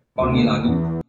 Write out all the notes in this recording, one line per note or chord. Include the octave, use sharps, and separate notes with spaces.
D2
E2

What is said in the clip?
kon ngilangi